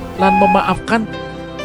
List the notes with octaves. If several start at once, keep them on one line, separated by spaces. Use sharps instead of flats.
G#5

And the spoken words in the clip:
lan memaafkan